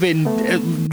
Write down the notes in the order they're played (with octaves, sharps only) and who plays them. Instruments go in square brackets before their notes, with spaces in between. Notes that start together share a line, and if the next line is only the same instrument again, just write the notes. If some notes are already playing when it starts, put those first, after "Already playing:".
[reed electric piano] A3 B3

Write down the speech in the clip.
been uh,